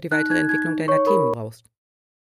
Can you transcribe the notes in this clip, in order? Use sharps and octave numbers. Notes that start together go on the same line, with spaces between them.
D#4 F#6
D#4 G#6
D#4 G#6
D#4
C#5 C#6
A#4 B5